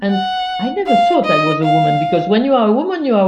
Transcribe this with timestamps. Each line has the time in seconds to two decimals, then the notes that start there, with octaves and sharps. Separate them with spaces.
0.10 F#5
0.86 F5
1.25 D#5
1.64 F5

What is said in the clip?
And I never thought I was a woman because when you are a woman, you are